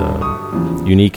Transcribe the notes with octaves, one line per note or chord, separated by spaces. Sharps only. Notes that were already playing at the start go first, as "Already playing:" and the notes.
Already playing: G2 D3 G3 A5 B5
C#6 D#6
E2 C#3 F3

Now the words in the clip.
uh, unique